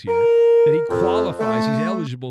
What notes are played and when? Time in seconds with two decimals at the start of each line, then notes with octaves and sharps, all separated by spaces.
0.08 A#4
0.89 F2
1.39 A3